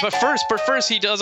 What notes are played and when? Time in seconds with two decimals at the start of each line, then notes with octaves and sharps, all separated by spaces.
0.13 C#5 F#5 G#5 A5
0.57 A3 D#5